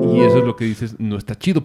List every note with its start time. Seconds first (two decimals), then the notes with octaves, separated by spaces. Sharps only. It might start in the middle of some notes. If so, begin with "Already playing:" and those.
Already playing: C3 F3 A3
0.16 B4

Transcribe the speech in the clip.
Y eso es lo que dices, no está chido.